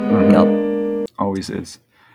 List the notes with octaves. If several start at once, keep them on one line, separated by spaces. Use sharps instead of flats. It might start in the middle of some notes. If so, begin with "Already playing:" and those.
Already playing: G#3 B3
A#3 D4
G#3 B3
A#3 D4
A#3 D4